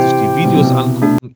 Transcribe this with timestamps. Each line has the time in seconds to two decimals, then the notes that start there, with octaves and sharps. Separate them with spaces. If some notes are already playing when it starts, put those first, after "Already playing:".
Already playing: C3 E3 G4 C5 G5
0.45 B2
0.54 C3
0.65 B2
1.02 A3 D4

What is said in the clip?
sich die Videos Mhm. angucken,